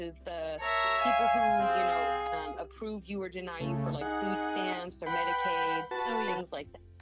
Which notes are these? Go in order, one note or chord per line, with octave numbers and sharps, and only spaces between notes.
A#4 C#5 E5 A5 A#5
F5 G#5
C4 G#4
C#3 A3
D#4 G#4 F#5
B4 F#5 G5 B5
F#4 B4 A5